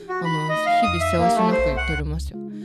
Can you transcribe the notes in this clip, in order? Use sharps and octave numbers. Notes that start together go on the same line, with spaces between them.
F#4
B5
D#5
F5
D#6
E5
A#3
A3
C5
F#5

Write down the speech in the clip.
あの日々せわしなくやっておりますよ。